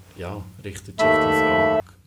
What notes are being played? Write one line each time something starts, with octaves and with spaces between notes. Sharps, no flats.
D#2 A3 E5 B5